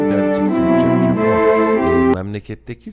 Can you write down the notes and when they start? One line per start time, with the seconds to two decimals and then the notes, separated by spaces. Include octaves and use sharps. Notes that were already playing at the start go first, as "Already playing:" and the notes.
Already playing: G3 D4 A4
0.52 B2 F#3 C4 E4
1.16 A3 E4 A4 C5
1.80 C4 G4